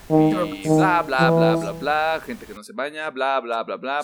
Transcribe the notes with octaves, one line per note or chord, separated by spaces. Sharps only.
D#3
D#3
E3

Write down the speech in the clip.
Y Bromas. bla, bla, bla, bla, bla. Gente que no se baña, bla, bla, bla, bla.